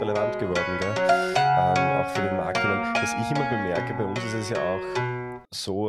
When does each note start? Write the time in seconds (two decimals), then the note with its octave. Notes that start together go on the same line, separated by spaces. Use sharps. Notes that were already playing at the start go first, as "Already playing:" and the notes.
Already playing: B2 G#4
0.15 G#3
0.55 C#4 B4
0.82 C#5
0.96 F#3
1.09 F5
1.35 C#3 F#5
1.76 C#4
2.15 F#3
2.55 A#3
2.95 A#3 G#5
3.35 C#4
3.75 B2
4.16 F#3
4.55 F#3
4.95 B2